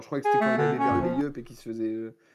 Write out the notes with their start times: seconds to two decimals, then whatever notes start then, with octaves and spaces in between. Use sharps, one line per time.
0.25 G#4
0.41 A3
0.58 D3
0.79 C#4
1.01 F3